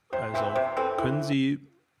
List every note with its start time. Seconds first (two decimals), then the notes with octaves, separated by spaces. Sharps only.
0.13 C3 C5
0.34 E3 C4 E5
0.55 C3 C5
0.77 E3 C4 A4
0.98 E3 E4